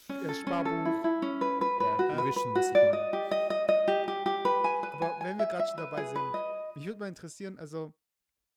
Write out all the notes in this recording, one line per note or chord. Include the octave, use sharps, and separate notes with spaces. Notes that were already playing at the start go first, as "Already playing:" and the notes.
C#4
A4
C#4
A4
E4
E4
C#4
B4
B4
B4
F#4
B4
B4
F#4
D5
D#5
G4
D#5
D#5
D#5
G4
G4
G4
B4
G#5
B4
G#5
G#5
E5
E5
B4
G#4
B4
D#5